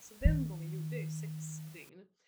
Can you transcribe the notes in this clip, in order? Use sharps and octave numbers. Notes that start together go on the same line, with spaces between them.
D#3